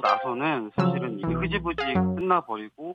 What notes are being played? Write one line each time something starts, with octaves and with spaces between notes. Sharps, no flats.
C5 F5 G5
C#3 F3 F#3 E6
B1 E3
G#4 F5
F#2 F#3